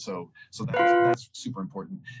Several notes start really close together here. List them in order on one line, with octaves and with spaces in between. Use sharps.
B4 F5 F4